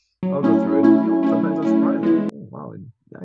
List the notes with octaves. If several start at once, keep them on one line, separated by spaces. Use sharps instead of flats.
F#3
A3 C#4 E4
F#3
A3 C#4 E4
F#3
A3 C#4 E4
F#3
A3 C#4 E4
E3
G#3 B3 E4